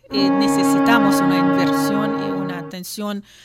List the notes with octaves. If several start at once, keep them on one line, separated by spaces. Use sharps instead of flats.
D#3 C#4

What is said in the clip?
eh, necesitamos una inversión y una atención